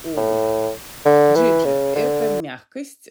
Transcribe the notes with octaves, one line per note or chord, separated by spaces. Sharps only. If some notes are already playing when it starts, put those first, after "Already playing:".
A2
D3
E3
C#3
D3